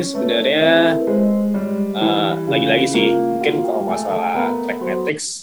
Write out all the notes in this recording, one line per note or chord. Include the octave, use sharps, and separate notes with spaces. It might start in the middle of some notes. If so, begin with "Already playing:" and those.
Already playing: C#4
A3 B4
D#4 D#5
C4 E4 E5
G#4
A4
A#4
B4
G#3 C5
G3 C#5
E3
C#3 F4 F5
A#3 F4 F5
F4 F#4 F#5
G4 G5
A3 G#4 G#5
A4 A5
B3 A#4 A#5
F#3 C5 C6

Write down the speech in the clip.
sebenarnya eh, lagi-lagi sih mungkin kalau masalah track metrics